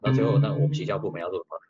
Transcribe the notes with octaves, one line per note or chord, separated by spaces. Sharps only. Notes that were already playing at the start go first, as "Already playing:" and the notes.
C3
C#3
D3
C#3
D3
D#3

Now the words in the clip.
那最后，那我们行销部门要做什么？